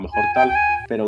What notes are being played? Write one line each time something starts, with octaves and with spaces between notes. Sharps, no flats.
G#5
G5
G5
G#5